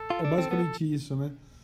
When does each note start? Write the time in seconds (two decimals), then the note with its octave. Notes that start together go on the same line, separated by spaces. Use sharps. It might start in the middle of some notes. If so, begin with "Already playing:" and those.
Already playing: A4
0.10 F4
0.25 D4
0.38 C4
0.51 B3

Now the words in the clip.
É basicamente isso, né?